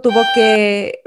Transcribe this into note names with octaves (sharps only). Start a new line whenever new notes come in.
G5